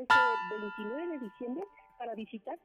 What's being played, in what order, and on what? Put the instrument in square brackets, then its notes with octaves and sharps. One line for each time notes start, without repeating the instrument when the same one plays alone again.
[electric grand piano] A5 B5 F6 A6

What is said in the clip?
este 29 de diciembre para visitar